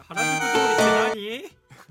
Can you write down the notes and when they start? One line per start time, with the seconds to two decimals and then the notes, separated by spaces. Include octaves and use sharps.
0.17 D#3 G5
0.40 A#4 F#5
0.55 A4
0.78 A3 D#5 D6